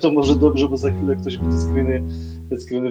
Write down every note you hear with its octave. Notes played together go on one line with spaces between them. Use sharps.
E2
F#2
E2